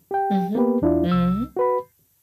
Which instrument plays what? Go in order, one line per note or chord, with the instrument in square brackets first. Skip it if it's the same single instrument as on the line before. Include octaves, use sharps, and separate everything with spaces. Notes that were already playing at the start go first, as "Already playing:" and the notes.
[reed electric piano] G4 G5
A#3 B3 G4 B4
E2 D4 E4 F4 D5
C2 E6
F#4 B4 B5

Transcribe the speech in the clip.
Mhm. Mhm.